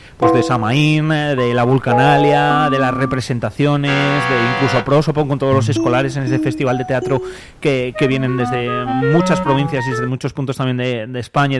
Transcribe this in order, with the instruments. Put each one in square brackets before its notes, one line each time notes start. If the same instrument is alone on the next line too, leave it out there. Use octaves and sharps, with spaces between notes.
[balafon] E4 B4 F5 F#5 C6
[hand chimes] C6
A4 B4 D#5 G#5
C4 F4 D6
[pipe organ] F#3 B3 G4 C#5 F5
[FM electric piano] A2
E4
D#4
F#5
F#4
[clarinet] D#5
A3
F#4
B3
G#4
C4
A#4
F#3
D#4
E3
A#5
A4